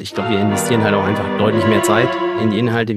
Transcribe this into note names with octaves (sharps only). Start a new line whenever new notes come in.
D#4 F#4 A4 F5
D#3 G3 B3 B4 D5
F#3 E4 F4 C#5 B5